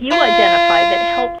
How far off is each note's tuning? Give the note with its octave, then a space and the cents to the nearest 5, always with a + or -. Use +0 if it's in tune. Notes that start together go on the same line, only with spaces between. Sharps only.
F4 -25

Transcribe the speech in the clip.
you identify that help